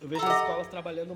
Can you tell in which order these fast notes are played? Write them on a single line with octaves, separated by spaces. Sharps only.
A#5 A4 F#5 G4 D#5